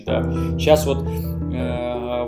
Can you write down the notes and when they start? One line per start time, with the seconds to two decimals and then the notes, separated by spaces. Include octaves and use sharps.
0.08 E2 C3 E3 A#4
1.60 A#4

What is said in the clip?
да. Сейчас вот э,